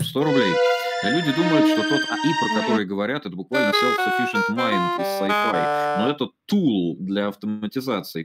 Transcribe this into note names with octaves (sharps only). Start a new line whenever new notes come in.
B4
F5
A6
D#4
G6
A#5
A3
D4
G#4
F#4
A#4
C4
F4
G3
G#3
D3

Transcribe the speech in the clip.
100 рублей. Люди думают, что тот АИ, про который говорят, это буквально self-sufficient mind из sci-fi. Но это tool для автоматизации.